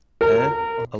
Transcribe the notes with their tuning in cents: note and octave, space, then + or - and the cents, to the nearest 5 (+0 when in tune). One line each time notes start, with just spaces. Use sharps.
A#4 -25